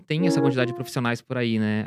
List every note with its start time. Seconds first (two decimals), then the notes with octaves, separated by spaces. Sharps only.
0.18 C#4 E4 A#4 C#5
0.56 F4